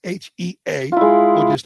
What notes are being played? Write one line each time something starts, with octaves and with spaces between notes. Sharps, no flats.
G#3 E4 F4